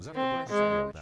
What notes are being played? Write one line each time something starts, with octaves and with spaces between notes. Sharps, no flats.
C4
G#3